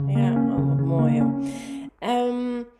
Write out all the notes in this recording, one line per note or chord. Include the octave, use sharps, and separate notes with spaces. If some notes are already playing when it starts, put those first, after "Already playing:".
Already playing: C#3
A#3
C#4
C#3
C#3
A#3
C#4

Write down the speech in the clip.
ja. Oh, wat mooi joh. Ehm,